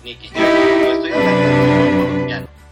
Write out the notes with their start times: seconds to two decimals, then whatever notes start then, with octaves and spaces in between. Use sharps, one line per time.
0.37 D#4 E4 G4
1.15 F#2 C3 D4 B4